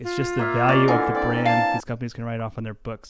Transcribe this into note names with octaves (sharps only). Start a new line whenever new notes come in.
F4
A#3 E5 F5
C#4 D5 D#5 F5
D3 E3 F5 G#5
C4 D5
F5 A5